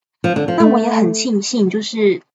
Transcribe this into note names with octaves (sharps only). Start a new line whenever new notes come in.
F3
D3
F3
A3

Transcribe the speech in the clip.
那我也很庆幸，就是。